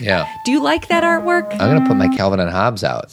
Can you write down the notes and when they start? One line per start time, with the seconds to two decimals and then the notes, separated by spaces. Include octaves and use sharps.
0.11 A5
0.92 G#3
1.61 C4